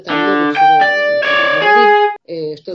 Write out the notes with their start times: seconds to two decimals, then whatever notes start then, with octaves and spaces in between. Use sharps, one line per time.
0.10 D3
0.56 G5
0.81 D5
1.23 C#5 D5
1.61 G#4